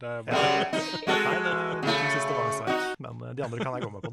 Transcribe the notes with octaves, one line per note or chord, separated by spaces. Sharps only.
F#2 C#3 G3
D#4
G#3 F#4 A4
C#3 A3
D#4 F#4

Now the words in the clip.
Det Ja. Nei, det, de to siste var mesterverk, men eh, de andre kan jeg gå med på.